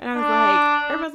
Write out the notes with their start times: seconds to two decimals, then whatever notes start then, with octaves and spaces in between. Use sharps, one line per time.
0.17 D4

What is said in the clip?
and I was like, everyone's